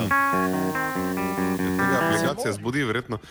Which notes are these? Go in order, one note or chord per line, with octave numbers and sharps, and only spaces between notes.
C#4
F#2
D#3
C4
F#2
G3
F#2
F#2
G3
E3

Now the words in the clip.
Hm. Ja, tega aplikacija zbudi, verjetno.